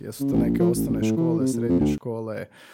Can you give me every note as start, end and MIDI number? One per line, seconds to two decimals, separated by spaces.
0.20 0.29 49
0.33 0.43 33
0.45 0.57 34
0.60 0.70 53
0.76 0.84 33
0.89 0.98 33
1.01 1.14 45
1.17 1.35 52
1.40 1.53 48
1.53 1.65 46
1.69 1.80 41
1.80 1.93 38